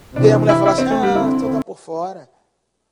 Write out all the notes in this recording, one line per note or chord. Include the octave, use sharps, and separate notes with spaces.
C3 E3 C4 D4
E4
E4
C4
A3
G3
D3 C4 E4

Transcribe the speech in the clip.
E aí a mulher fala assim: Ah, senhor está por fora.